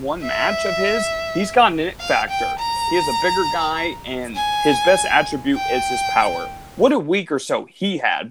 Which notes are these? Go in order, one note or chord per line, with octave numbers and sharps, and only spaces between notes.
E5
F5
G5
A#5
G#5
G5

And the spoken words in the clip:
one match of his, he's got an it factor. He is a bigger guy, and his best attribute is his power. What a week or so he had.